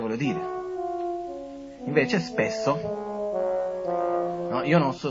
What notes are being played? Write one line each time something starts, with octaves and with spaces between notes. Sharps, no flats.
F#4
F4
C#4
B3
A3
G#3
F#3
F3
F3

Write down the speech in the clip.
voglio dire. Invece spesso No? Io so,